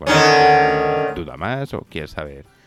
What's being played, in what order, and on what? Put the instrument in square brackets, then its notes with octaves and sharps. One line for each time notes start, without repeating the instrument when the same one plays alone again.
[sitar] D3 D#3 C#4